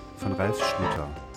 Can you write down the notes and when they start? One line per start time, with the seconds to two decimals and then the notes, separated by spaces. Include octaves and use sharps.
0.22 C4
0.40 G#4 C5
0.60 C#5 D5 E5 G5 C6
0.82 G#1 A4 A#5 B5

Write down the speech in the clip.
von Ralf Schlüter